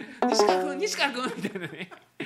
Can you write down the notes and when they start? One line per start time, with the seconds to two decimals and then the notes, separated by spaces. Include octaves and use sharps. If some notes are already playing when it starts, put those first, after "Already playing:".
0.22 B3
0.32 A3
0.39 G#3
0.49 F#3